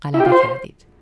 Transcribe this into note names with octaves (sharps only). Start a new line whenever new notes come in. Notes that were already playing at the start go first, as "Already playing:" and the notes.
E4
G4
F4
C5